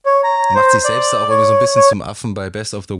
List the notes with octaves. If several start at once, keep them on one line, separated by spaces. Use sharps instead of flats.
C#5
A#5
C5
D5
C#5
C#5